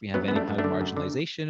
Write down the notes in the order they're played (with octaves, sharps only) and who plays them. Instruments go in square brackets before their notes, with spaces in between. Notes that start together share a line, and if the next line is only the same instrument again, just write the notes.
[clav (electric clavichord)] F#2 F#3 B3
B3
F#2 A3 D4
F#2
A3 D4
D3
F#2
D3